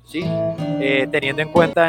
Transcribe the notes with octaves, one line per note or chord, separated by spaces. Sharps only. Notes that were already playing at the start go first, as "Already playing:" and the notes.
A2 E3
D#3 D4 D5
D#4
B3 C#4 A4